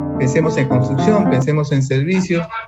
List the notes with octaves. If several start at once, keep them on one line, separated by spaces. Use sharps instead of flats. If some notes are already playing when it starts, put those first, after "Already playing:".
Already playing: F2 D3
A3
A3
G#2
F3
C4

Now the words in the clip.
Pensemos en construcción, pensemos en servicios,